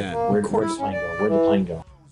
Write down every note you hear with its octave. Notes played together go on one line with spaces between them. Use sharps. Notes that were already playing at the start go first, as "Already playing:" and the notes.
A#3
D#2
E4
C#4
D5
E3